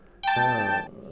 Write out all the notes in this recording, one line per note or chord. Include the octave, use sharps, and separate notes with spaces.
G5 A5